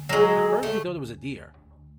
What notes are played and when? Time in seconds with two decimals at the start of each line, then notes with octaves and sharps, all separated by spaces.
0.09 F#3 G#3
0.63 A3